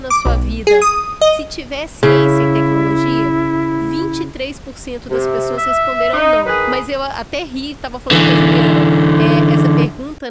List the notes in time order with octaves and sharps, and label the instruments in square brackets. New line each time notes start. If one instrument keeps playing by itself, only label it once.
[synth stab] D6
B1
G#4
D#6
D#5
[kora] C#3 [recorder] E4
[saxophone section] C3
E5
D#4
D#3 G#4 A#4 B4
[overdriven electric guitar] D3 E3